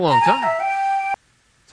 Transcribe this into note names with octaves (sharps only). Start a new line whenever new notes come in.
A#5
G#5
A#5
E5
G5